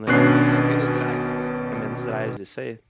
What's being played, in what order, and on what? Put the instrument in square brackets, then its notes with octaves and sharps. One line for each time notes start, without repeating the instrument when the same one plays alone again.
[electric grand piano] G#1 B2 C#4 D4 F#6 C7